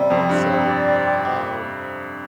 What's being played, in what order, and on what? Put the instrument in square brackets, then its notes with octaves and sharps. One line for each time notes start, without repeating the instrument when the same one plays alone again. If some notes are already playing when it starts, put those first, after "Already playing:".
Already playing: [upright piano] C3 [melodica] G3
[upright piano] F2 [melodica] C4
[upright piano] G2 [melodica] C4
[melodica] G3
D5
C4
G4
C4